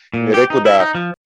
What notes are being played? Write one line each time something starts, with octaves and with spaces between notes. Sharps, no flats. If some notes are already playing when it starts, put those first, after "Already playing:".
A#2
G4
D#4
E4
D#4
F3